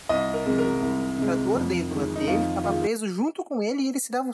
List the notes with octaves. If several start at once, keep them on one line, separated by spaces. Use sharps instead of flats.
C2 D#5
A#4
C3 G#3
A#4
C2
C3 G#3
F2
D#3 G#3
D#4
F2 F4
D#3 F4
G#3